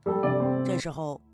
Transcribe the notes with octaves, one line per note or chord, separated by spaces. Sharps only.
G3 A4
C3 D5
C4